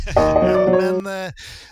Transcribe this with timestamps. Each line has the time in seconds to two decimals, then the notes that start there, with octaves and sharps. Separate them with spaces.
0.16 D#2 D#5
0.36 D#5
0.42 F#3
0.54 D5
0.67 F#3
0.73 C#5